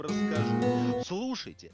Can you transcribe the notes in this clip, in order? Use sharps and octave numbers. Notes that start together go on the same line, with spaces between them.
G#3 F#4
A#2
B3